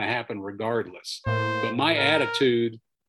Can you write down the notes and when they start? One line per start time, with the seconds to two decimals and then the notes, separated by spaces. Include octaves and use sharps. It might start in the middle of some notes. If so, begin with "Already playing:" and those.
1.27 A2 A#3 C5
1.98 A#4